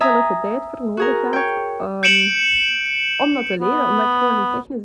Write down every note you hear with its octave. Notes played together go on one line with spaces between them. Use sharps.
E5 G#5 A#5 D#6
F#4 G#4 A#4
C#5 G5
G6 C#7 D7 E7 F#7
B3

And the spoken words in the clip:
wel even tijd voor nodig gehad ehm, om dat te leren, omdat ik gewoon niet technisch